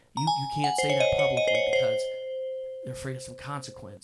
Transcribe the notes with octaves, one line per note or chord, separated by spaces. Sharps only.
A#5
G#5
F#5
C5
C#5
D#5
C#5
D#5
C5
C#5
C5